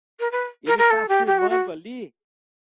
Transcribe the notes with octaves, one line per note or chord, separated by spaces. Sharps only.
A#4
B4
A#4
A#4
A4
G4
G4
F#4
F#4